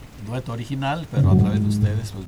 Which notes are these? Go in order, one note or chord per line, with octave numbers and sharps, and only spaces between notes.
C#3
G2
F#3
G#2